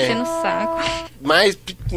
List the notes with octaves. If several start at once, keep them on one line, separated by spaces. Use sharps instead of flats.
E4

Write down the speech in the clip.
enchendo o saco. mais,